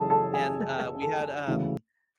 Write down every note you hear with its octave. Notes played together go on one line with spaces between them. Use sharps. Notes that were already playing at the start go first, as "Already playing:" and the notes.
Already playing: F#1 F#2 C#3 E3 G#3 G#4 A4 A5
A4 A5
G#4 G#5
A4
E1 D2 C#3 E3